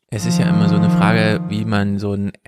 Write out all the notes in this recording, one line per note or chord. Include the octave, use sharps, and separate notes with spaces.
D#3 F3